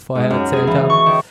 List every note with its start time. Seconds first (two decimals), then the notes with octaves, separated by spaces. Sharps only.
0.15 G#2
0.30 F#2
0.53 G#4
0.67 E3
0.90 C#6
1.06 D#3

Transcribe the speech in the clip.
vorher erzählt haben,